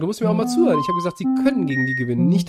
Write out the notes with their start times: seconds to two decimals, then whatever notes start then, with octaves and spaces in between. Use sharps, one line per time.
0.23 F3
0.41 B3
0.73 C6
1.24 C4
1.70 A#6
2.18 F3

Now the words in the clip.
du musst mir auch mal zuhören. Ich habe gesagt, sie können gegen die gewinnen, nicht,